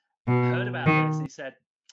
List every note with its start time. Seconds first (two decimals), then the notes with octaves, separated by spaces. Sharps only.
0.28 B2
0.86 D#3